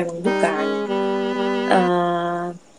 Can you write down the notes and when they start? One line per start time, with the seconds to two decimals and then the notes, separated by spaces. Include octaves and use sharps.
0.25 G3 D#4
0.56 G#3 C#4
0.88 G3 B3
1.35 G3